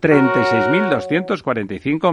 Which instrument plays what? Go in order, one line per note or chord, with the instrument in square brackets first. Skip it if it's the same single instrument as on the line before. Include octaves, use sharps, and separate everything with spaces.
[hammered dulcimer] F#3 [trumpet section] F#4 [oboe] A#4